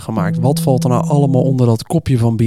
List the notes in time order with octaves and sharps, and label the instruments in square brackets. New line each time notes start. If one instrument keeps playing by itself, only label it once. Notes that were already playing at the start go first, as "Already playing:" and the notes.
[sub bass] E3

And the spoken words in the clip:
gemaakt. Wat valt er nou allemaal onder dat kopje van BI?